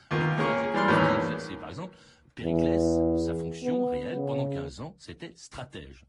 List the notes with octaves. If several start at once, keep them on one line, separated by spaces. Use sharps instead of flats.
D#2 B3 F4 A#4
A#3 C#4 G#4 A#4 C#6
E3 G3 D5 C6 F6
E2 A2 D#3 E3 A#3 C#4
E2
B3
C#3